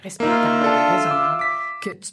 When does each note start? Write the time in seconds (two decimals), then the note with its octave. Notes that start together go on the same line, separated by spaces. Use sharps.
0.20 A#3 D#4 F4 E5
0.61 D4 A4
1.07 D6 E6
1.39 D6 B6